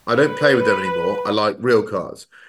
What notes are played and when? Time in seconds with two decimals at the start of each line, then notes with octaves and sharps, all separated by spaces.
0.16 B4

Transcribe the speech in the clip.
I don't play with them anymore. I like real cars.